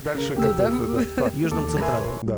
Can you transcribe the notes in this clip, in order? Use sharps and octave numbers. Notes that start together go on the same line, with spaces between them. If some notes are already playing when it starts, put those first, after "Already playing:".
C#3 A#4
D#2 G4 G5 E6
D#2 F3 A4 D6
A#4 B4 E5 G#5 C6
C#5